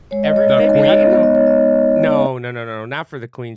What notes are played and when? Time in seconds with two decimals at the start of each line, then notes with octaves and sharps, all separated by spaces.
0.11 G#3 C#5
0.23 D#5
0.36 C#5
0.48 D#5
0.58 D#4 C#5
0.73 D#5
0.85 C#5
0.98 D#5
1.05 B3
1.10 C#5
1.23 D#5
1.35 C#5
1.47 D#5